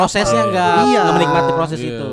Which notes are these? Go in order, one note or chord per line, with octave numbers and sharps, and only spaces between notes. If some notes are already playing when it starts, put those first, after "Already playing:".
D5
G#4
B4